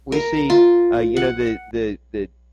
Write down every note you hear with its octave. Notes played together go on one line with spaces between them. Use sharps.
A#4
F4
F#5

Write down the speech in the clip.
We see, uh, you know, the the the